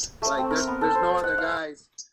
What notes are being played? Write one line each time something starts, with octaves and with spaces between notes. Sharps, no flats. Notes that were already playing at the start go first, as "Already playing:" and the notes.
A3
C4
A#4
B3
A4
C5
F#5
F5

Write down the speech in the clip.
Like, there's there's no other guys